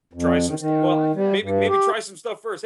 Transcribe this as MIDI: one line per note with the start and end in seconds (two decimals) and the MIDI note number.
0.13 0.46 41
0.46 0.55 51
0.60 1.12 51
1.15 1.35 55
1.42 1.67 43
1.69 1.90 67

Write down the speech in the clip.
try some stuff. Well, like maybe, maybe try some stuff first.